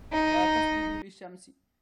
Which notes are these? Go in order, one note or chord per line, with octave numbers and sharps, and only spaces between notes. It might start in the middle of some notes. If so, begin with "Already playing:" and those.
D#4